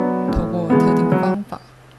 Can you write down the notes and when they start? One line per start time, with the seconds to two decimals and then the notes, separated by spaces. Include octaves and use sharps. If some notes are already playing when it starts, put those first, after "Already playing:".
Already playing: F#3 B3 D4
0.28 A2
0.70 E3 G#3 B3
1.12 F#3